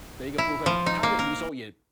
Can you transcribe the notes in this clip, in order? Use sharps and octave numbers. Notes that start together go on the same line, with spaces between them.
E4
F3
D#4
A#3
A#4